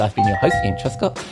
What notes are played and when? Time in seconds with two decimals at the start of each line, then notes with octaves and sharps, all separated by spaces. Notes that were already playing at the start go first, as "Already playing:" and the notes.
0.18 G5
0.26 D#5
0.34 E5
0.42 B4
0.50 F5